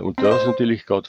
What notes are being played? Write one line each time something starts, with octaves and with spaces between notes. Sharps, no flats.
C4
D#5
C5